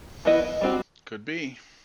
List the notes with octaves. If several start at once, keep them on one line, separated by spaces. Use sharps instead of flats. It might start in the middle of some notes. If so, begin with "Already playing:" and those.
E3 B3 E4 B4 D#5
G3 C4 F#4